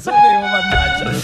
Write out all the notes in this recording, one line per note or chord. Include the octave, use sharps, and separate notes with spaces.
G#5
F#5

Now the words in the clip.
sapevo, mannaggia.